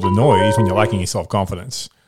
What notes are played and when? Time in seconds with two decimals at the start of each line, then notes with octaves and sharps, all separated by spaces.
0.03 F4 B5
0.22 G#4
0.31 A#5
0.39 C#5
0.58 F4
0.76 F4